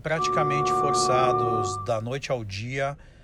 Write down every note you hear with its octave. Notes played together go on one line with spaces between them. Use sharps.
D2 A#2 F#4 D6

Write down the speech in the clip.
praticamente forçados da noite ao dia